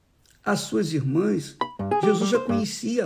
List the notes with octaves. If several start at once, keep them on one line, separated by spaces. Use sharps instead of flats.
B5
G2
G#4
G4
G3
C5
G2